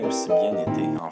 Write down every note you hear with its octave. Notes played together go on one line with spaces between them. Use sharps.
C4 E4 G4 A#4 B4 D5
A4 B4 D#5 F#5 G5
G4 A#4 D#5 F#5
A#2 D#3 A#3 C4 E4 G4